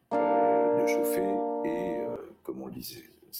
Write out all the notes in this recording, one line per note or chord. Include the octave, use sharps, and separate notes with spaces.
A#3 D4 F5